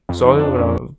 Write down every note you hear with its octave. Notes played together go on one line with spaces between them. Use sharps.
F2
D#4
D4
C#4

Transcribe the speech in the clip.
soll oder